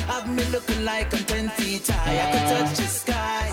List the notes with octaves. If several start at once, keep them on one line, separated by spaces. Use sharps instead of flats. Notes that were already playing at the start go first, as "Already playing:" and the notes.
D3 F#5